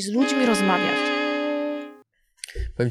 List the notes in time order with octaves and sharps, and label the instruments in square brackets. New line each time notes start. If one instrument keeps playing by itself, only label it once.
[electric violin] C4 G#4 [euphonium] D4